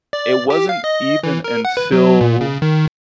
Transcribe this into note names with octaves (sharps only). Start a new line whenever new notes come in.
D5
G4
F5
D#5
E3
A#4
F#5
B4
F#3
A#2
C#3
D#3